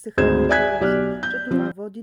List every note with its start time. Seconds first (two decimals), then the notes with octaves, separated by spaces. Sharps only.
0.18 G#1 D2 G#4 C5 G#6 E7
0.49 D5 E5 G#5 F#6 G#6 B6
0.81 B1 G4 D5 F6 F#6
1.23 G6
1.51 F3 C4